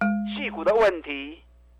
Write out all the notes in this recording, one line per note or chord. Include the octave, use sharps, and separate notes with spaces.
G#3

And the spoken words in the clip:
细股的问题，